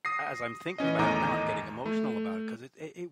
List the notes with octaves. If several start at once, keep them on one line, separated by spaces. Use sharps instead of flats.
D#6 A#6 C7
E3 C#4 D#5
E2 A2 D#3 D#5 A#5 D6
A3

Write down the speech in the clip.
as I'm thinking about it now, I'm getting emotional about it because it, it it